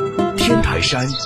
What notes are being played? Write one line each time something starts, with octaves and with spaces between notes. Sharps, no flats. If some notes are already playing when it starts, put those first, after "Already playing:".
Already playing: G4
G3 F4
F4
C3 E4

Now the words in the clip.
天台山